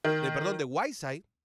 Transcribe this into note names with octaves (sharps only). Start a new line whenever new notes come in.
D#3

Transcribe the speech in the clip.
de, perdón, de Whiteside,